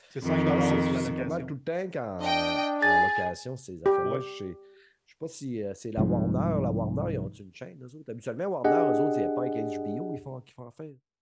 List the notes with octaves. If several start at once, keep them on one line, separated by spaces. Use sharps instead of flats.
F2 D#3
D4 D#5 G5
G#4 G#5 A6
G4
C2 G#2 F3
D4 G4 G#4 D#5 F#5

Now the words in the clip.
C'est 5 je pense que pour la c'est- C'est pas location. mal tout le temps qu'en en location, ces affaires-là. Ouais. Je sais, je sais pas si euh, c'est la Warner. La Warner, ils ont une chaîne, eux autres? Habituellement, Warner, eux autres, c'est pas avec HBO, ils font, qu'ils font affaire.